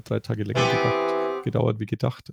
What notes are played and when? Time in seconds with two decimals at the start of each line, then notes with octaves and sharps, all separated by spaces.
0.55 E3 B3 C4 G4